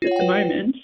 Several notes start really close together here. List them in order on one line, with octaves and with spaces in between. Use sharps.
F4 C#5 F#5 G5 B4